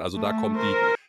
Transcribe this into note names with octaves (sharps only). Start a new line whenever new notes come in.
A3
A#4 C5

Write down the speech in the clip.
Also da kommt die